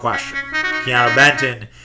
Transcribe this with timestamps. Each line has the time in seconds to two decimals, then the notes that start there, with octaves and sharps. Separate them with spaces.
0.12 C#4
0.34 C#4
0.54 D#4
0.64 F#4
0.72 D#4
0.95 C#4
1.06 D#4
1.17 C#4
1.37 D#4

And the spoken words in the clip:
question. Keanu Benton,